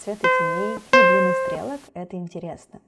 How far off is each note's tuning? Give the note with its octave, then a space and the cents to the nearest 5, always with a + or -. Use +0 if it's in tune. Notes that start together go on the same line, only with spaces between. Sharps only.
C5 -35
C5 +10